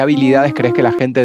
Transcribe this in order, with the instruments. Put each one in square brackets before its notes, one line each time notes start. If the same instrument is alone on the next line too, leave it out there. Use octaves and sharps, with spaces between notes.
[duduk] C4
C#4
D#4
F4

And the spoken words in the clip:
habilidades crees que la gente